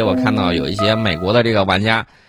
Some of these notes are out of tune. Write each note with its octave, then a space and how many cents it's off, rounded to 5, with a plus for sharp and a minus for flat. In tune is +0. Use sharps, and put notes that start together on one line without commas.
C4 -40 B4 +0 D#5 +35
E5 +0 D#6 +15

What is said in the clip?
我看到有一些美国的这个玩家，